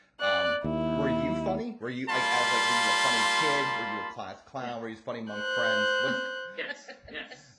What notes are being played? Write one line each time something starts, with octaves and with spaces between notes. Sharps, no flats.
D5 F#6
D#2 E4
G3 A#3 F4 A5 B5 C6
C5 F#6 G6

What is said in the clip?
Um, were you funny? Were you like, as like, were you a funny kid? Were you a class clown? Were you funny among friends? What's, Yes, yes.